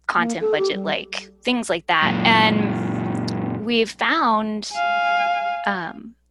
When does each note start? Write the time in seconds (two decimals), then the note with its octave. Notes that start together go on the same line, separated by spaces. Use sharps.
0.17 A#3
0.41 A4
0.58 G4
0.73 G3
2.02 F#2 A#2
4.73 F5 G#5